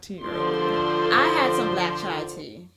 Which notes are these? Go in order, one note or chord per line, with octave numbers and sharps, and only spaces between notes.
D3 F3 C5 D5 C6